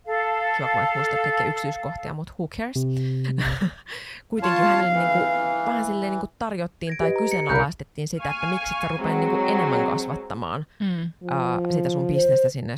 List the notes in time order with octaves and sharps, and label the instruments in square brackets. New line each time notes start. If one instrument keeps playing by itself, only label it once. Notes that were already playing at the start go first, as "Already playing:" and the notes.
[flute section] A4 F5
[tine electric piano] C3
[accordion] F4 C#5 A5 [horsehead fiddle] F5
[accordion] E3
[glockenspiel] G#6 A#6 D7
[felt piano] G4 B4 D#5
[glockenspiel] A#5
C#7
[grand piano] C2 A#4 B5 [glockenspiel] F#6 G6
[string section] F5 G#5 C#6
F#3 G#3 C4
[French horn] F3
[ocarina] C5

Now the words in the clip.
kiva kun mä et muista kaikkia yksityiskohtia, mutta who cares. Kuitenkin hänelle niin kuin vähän silleen niin kuin tarjottiin tai kyseenalaistettiin sitä, että miksi sä rupeat niin kuin enemmän kasvattamaan mm. ää, sitä sun bisnestä sinne